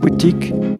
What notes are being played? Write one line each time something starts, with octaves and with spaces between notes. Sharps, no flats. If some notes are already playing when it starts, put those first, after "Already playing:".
Already playing: D#6
C#2 C#3 G3 C4
G#2 F3 G#3 C4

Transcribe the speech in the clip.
boutique